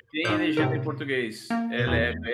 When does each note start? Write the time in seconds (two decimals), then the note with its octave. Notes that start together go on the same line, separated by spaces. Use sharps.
0.25 G#2 G6
0.57 A2 C3 A#4
1.50 A#3
1.87 E2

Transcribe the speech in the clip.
Tem tá. legenda em português. Ele é,